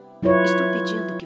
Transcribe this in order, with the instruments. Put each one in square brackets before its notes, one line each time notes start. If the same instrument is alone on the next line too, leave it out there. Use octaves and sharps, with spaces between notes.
[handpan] F#3 E4 F4 B4 C#5